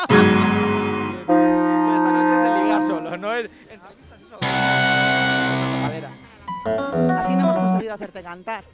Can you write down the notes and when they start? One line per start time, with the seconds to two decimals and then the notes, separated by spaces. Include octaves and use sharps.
0.09 G1 G#2 F#3 G#6
1.28 F3 D#4
4.42 C2 F#5
6.48 B5
6.66 A2
6.78 C#4
6.93 E2
7.09 F#4
7.25 F#3
7.43 E4
7.56 F#3